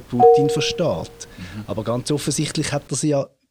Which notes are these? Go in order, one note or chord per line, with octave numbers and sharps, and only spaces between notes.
A#4 F#5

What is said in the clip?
Putin versteht. Mhm. Aber ganz offensichtlich hat er sie ja